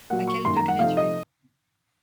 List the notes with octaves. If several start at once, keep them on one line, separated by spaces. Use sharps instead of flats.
A#2 F#3 A#3 F#5
C#6
F#2 D#3 A#3 C6
A#5
F#5
C3 F3 A3 D#4 F5
D#5